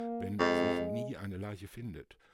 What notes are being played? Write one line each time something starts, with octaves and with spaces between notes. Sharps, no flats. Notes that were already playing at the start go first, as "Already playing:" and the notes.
Already playing: A#3
F2 G#3
G#3